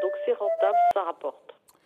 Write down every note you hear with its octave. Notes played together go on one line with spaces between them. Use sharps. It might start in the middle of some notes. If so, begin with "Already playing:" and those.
Already playing: D5
E5
E5
F5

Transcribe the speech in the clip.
Donc c'est rentable, ça rapporte.